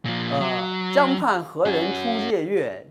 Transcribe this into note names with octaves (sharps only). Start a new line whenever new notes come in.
A#2 F3
F#3
C#4 F#4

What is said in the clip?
呃。江畔何人初见月？